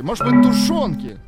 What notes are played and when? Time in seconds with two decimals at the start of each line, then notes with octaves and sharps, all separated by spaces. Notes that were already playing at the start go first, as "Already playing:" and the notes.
0.21 C#3
0.27 B3
0.33 G#3